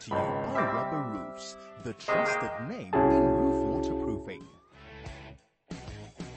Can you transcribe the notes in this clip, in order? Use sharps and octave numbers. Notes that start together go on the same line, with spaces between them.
G#1 C#2 B5
G3 C4 E5 D6
C3 D#3 G#3
A#3 D#5 G5
C2 C#4 E4 F#4 G#4 A5